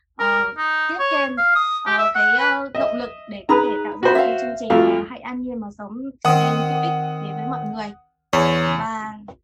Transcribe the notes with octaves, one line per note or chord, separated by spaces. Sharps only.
A#4
D#4
C#5
F5
D#6
G4
E5
F#5
B4
D#5 E5
D#4 G#4 B4 A#5 B5
F#4 C5
E5 F5
F2 A3 F#4 F5
D#3 C4 F#5 D#6
E2 C#5